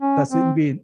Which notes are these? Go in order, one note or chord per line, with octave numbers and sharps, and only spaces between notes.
C#4
C4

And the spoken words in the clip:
does it mean?